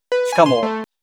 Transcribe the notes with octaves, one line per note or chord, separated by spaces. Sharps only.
B4
G#5
C6
A3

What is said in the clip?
しかも、